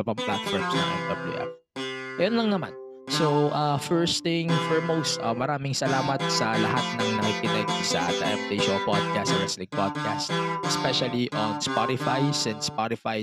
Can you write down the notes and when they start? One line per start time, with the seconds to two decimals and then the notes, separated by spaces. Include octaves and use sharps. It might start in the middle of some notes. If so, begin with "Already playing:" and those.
0.18 B3
0.32 A3
0.46 G3
0.59 F3
0.73 C3 E3
1.76 C3
3.07 C3
3.13 D3
4.48 C3 E3
5.85 D3 F3
6.19 E3 G3
6.53 E3 G3
6.76 F3 A3
6.99 G3 B3
7.22 F3 A3
7.45 E3 G3
7.68 F3 A3
7.90 B3
7.99 C4
8.08 G3 B3
8.24 A3 C4
8.58 G3 B3
8.92 E3 G3
9.27 C3 E3
9.72 D3
9.95 D3
10.29 E3 G3
10.63 D3 F3
11.32 D3
11.66 C3
12.00 D3